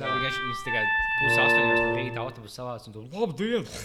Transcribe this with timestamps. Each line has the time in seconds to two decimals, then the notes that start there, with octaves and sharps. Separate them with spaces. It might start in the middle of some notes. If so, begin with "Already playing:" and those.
0.05 G4
0.67 A5
1.17 A#2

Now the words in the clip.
Jā. vienkārši viņas tā kā pus astoņos no rīta autobusu savāc un tu labdien!